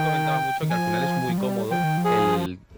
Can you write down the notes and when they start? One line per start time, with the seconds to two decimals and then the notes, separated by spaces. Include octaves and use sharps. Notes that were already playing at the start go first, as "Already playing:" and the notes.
Already playing: D#3 G5
0.62 D#3
0.70 F3 G#5
1.29 F3
1.38 G3
1.71 F3 G5
1.84 D#3
1.98 F3
2.05 G#4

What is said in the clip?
comentaba mucho, que al final es muy cómodo el